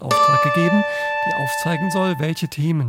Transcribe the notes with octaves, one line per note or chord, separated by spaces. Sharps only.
D5 A5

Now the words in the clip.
Auftrag gegeben, die aufzeigen soll, welche Themen